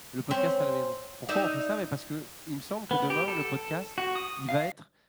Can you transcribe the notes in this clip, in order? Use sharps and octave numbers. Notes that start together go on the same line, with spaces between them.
C4 C#4
D#4 D5 E5
B3
G4
A4
F#4
D#6
F5